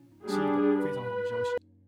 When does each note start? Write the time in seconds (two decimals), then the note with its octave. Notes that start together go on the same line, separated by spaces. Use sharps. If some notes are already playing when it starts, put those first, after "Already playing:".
0.24 G3 D4 G#4
0.80 B4